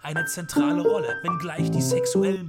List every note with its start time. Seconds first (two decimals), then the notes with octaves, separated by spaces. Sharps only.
0.16 G6
0.56 D4
0.85 A#4
1.09 G6
1.28 D6
1.58 A1
1.74 C3
1.91 B4
2.15 G3